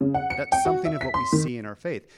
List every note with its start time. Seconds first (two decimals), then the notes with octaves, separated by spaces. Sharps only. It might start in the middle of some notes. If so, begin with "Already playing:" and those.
0.01 C#3
0.14 F#5
0.30 C#7
0.52 G5
0.65 F#4
0.85 E5
1.01 B6
1.14 C6
1.32 D#3